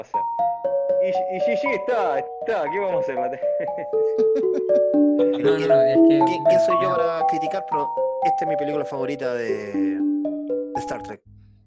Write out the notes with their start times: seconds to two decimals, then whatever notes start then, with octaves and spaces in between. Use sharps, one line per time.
0.14 A#5
0.39 F5
0.65 C#5
0.89 C#5
1.15 F#5
1.40 D5
1.66 B5
1.91 A#4
2.16 F#5
2.42 D#5
2.67 A#5
2.92 C5
3.17 F5
3.42 D5
3.68 G#5
3.93 A4
4.18 A4
4.43 F#4
4.69 D5
4.94 D4
5.19 B4
5.45 G#4
5.70 E5
5.95 E4
6.21 A5
6.46 E5
6.70 C#6
6.96 B4
7.21 G5
7.47 D#5
7.72 A#5
7.97 C5
8.22 G5
8.47 D5
8.72 B4
8.99 B4
9.24 B4
9.49 G4
9.74 D4
10.00 D4
10.25 D#5
10.50 B4
10.75 G#5